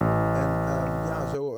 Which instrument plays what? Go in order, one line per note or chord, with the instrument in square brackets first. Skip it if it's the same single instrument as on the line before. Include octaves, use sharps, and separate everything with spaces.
[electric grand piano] A1